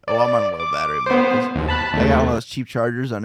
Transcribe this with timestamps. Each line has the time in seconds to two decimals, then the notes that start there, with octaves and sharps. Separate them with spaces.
0.08 D5
0.60 D6
1.06 B3 C5
1.55 D#2
1.69 A5 B5 F#6
1.94 D#2 A3